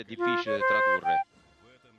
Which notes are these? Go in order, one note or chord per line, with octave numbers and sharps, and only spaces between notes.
F4
C#5
C5
G5